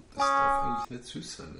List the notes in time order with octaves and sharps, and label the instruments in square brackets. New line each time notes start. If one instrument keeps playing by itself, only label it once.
[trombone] C#4 [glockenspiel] G#5 D#6